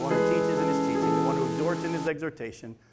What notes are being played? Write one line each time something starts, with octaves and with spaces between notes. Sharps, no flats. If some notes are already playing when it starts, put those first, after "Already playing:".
Already playing: E3 A4
G#3 G#4 B4
C#4 A4
G#4
E3 A4